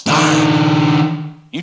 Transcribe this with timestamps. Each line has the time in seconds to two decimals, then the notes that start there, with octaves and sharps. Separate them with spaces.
0.07 D#3 D4